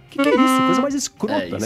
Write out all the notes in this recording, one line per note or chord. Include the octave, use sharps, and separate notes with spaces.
C#4
D4
B4
C4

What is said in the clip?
Que que é isso? Coisa mais escrota, é, isso né?